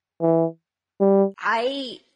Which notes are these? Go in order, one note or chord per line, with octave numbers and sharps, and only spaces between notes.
E3
G3